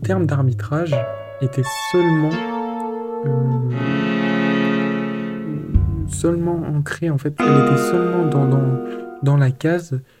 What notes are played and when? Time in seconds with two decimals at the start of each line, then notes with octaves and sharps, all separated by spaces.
0.02 G#2
0.92 C#5 E5
1.63 A5 C#6 A6
2.31 A#3 A4
3.74 C#3 F3 A3
5.74 F#2 D3
7.40 E3 G#3 A#3 B3 F4 F#4 D#6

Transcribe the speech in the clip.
terme d'arbitrage était seulement, euh, seulement ancré, en fait, elle était seulement dans, dans, dans la case